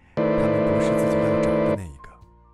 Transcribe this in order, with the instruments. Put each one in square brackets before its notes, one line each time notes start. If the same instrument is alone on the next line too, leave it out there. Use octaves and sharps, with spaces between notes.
[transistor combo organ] D#3 A3 E4 B4 C5 D5